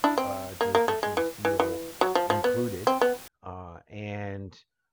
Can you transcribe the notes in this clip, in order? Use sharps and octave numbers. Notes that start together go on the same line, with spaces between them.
D4 E4
C4
A#3
A#3
A3
G#3
E3
E3
E3
F#3
F3
F3
B3
C4
B3